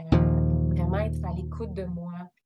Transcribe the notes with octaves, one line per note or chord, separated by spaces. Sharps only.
D#2 A#2 F3